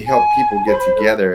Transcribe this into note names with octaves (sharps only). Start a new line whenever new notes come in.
G#5
C5 B5
A4